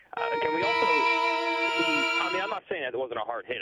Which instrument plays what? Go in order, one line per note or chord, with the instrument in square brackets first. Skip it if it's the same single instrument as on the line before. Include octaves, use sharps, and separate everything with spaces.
[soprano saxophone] A#4
[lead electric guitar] E4 [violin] B5 [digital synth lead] D7
[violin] F6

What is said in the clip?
Uh, can we also? He, I mean, I'm not saying that it wasn't a hard hit.